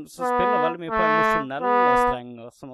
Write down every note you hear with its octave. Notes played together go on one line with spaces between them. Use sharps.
B3
A3
B3